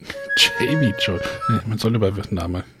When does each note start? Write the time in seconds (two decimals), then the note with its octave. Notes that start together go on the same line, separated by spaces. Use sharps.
0.14 C#5
0.29 G#6
0.41 A#4
0.53 A#4
0.67 C#5
0.92 C#5
1.14 C#5
1.40 E6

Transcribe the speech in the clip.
Jamie. Nee, man soll über Name.